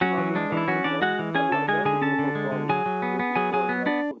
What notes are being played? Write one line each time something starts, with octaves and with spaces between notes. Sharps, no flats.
F#3 C#4 F#4
E3
G#3 D4
E3
E4
F#3 C#4 F#4
E3 D4 D5
G#3 F#4 F#5
E3
C#4 G#4 G#5
D3 A4 A5
G#3 G#4 G#5
D3 G#4 G#5
C#4 A4 A5
D3
G#3
D3
F#3 G#4 G#5
F#3
B3
B3
F#3 G#4 G#5
F#3 G#4 G#5
B3
B3 D4 D5